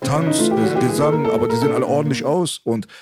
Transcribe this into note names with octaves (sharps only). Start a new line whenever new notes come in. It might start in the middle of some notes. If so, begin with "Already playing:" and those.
C#3 C4
C#4
E3
D#4
A3 F4
G4
E3
F#4
D3 G4
G#4
A#3
A4
A#3 A#4
A4
A#3
A4
A#2 A#4
A4
D4
A#2
A#3